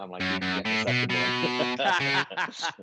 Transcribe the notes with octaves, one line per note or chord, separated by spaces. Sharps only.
F#2
F#2
A2
B2
B2
C#3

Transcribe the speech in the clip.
I'm like, dude, you're getting the second one. I,